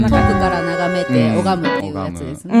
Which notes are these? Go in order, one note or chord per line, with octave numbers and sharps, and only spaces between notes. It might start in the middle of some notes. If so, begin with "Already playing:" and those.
F#4 G4 C#5 C6
C#4 B4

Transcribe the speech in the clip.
なんか遠くから眺めてうん。拝むっていうやつですうね。